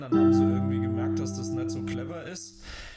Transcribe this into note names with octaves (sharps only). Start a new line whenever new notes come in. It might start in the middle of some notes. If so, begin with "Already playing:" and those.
G2 G3 E4